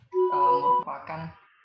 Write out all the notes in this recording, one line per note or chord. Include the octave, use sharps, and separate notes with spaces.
F#4 B5
B4